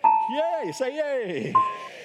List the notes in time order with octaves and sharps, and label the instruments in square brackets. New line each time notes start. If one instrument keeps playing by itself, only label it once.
[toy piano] A5 A#5
C6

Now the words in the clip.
Yay, say yay.